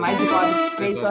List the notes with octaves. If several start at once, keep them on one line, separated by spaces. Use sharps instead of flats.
B3
D4
E4
E4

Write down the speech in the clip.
Mais uma hora, três horas.